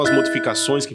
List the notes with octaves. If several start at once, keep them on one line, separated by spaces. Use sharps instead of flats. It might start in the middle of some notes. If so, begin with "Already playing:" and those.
E4 D#5 F#6 A6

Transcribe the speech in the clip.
as modificações que